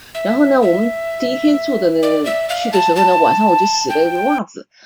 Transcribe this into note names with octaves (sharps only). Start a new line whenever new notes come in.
E5
E5
D5
E5
F5
A5
A5
G5